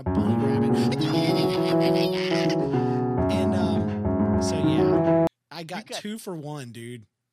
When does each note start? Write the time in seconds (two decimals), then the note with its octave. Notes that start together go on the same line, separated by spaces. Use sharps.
0.06 F#2
0.17 G#2
0.27 A#2
0.41 C#3
0.56 A#2
0.70 B2
0.84 C#3
0.99 D#3
1.13 E3
1.29 F#3
1.43 F#3
1.57 E3
1.72 E3
1.86 F#3
2.31 E3
2.45 D#3
2.60 C#3
2.73 B2
3.18 F#2
3.32 G#2
3.46 G#2
3.62 G#2
3.76 G#2
4.05 F#2
4.20 G#2
4.33 F#2
4.63 D#3
4.78 F#3
4.92 E3
5.07 E3